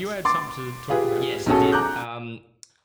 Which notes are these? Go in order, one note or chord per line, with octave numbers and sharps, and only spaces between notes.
C6 D6 A6
F4 G4 G#4 B4
B1 G#2 C#4 F#4 G#4 A4
A#5 D6 F#6 G6